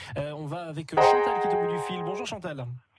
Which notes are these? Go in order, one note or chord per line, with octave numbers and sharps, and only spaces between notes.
G#4 C5 D#5 F#5 G5 A#5